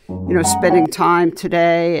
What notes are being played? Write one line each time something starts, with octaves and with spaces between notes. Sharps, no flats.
F#2
F#2
G#3 F#5 A#5
A#2
C#5 F#5